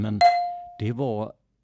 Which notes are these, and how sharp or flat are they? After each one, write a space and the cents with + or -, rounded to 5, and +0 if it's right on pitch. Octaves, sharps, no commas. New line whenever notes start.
F5 +15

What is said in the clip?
Men det var,